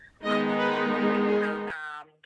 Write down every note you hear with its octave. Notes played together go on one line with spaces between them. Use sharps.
D#3 G#3 B3 D#4 D#5
B4
G#4